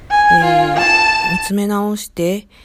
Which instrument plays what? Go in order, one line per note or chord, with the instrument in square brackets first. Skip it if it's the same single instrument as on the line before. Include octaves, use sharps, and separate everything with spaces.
[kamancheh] G#5
F4
A5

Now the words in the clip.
えー、見つめ直して